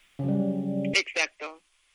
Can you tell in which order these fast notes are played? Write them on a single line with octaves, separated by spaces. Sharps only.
C#3 F#3 G3